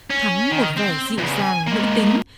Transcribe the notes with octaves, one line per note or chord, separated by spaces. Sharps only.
C#4
D#3
C4
E2 C#3
G#5
G#3 A#3